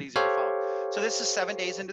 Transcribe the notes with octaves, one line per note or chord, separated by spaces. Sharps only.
G4 A4 C5 C#5 F5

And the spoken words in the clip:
easier to follow. So this is seven days into